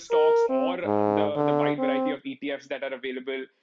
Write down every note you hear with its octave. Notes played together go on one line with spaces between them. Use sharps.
A#4
C4
G#2
D3
C4